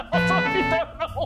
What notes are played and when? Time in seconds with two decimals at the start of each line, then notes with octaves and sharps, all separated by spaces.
0.13 F3 B4
0.29 E2
0.44 C#3 A4
0.60 E2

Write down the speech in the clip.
enfants puis ta